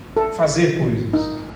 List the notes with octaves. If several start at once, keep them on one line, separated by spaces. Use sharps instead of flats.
A4
D#4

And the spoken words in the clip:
fazer coisas.